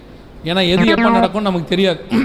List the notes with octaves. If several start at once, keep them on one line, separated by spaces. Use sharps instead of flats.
F3
E4
A#3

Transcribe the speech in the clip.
ஏன்னா எது எப்போ நடக்கும்னு நமக்கு தெரியாது.